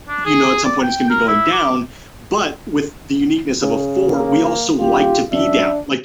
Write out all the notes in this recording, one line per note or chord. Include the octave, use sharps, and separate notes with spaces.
D4
G#4
D5
G5
A#4
E4
D6
C#3
A#3
D#1 F4 G4
F#2 D4 E5